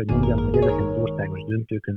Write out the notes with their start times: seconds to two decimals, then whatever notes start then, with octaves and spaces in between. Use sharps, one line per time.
0.09 G#1 F#2 D#3 A#3 G#4
0.23 A#4
0.38 A#4
0.54 G#4
0.62 C#5
0.69 D#3 G#3 A#4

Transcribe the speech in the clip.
hogy mondjam, hogy ezeken az országos döntőkön